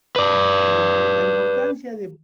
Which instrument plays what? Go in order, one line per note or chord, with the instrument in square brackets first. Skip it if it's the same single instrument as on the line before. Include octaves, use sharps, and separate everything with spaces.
[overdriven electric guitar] B4 D5